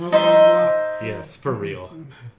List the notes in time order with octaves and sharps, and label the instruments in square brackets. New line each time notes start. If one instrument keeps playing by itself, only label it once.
[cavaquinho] D#4 C5 E5